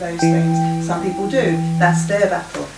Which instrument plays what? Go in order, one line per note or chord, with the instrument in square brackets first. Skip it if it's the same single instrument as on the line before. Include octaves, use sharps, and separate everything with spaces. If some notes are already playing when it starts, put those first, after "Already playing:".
[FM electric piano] E3 G5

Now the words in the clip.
those things. Some people do. That's their battle.